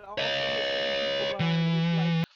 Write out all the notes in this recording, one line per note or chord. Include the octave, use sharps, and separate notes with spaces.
C#5 D#5
E3